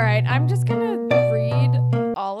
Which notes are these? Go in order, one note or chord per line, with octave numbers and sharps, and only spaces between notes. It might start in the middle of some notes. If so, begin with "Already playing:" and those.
Already playing: B2
B2
A#3
B2 D5
B2
A#3